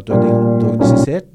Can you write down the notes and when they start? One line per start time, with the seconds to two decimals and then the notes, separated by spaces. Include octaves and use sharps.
0.10 A#1 A#2 G3 A#3
0.79 B1 A#2 G3 C#4